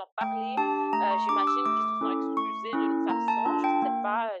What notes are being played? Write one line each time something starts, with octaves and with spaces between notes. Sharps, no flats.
A3 G5
D4 G4 A5
A3 A#5
C#6
D4 G4 D6
E6
A3 D6
C#4 E4 A4
A3 C#6
C#4 E4 A4
A#3 A#5
A5
D4 F4 A4 A5
G5
A#3